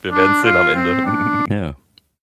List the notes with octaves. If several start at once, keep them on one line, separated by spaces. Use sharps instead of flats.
D4
F4
C4
D4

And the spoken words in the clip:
Wir werden es sehen am Ende. Ja.